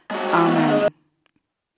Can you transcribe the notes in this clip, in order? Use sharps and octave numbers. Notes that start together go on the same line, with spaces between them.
G#3 F#4
G#3 F#4
A3 B3
G#4 D#5